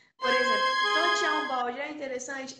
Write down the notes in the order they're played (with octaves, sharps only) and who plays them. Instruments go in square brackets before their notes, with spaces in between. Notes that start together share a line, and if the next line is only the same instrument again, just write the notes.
[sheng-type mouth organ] C5 [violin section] C6 G#6
[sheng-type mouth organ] G#4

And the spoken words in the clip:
Por exemplo, sortear um balde é interessante?